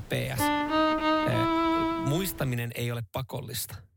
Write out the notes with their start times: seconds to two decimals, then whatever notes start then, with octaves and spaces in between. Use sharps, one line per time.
0.38 D4
0.70 D#4
1.01 D#4
1.32 E4